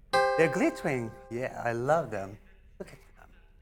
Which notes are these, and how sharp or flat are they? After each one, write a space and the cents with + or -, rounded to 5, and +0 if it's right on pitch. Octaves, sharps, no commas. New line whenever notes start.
G4 +25 C5 +0